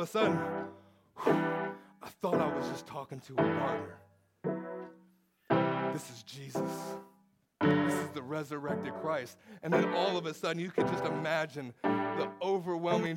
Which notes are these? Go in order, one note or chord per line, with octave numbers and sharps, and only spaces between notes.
G2 E3 G3 B3 E4
E3 G3 B3 D4
E2 D3 F#3 B3 E4
G2 E3 A3
F#3 B3 E4
C3 E3 G3 C4
E3 G3 C4
G2 D3 F#3
G2 F#3 A3
F#3 A3 D4 G4 B4
E2 C3 G3 B3
A2 G3 D4
F#3 A3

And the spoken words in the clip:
a sudden, whew, I thought I was just talking to a gardener. This is Jesus. This is the resurrected Christ. And then all of a sudden, you could just imagine the overwhelming,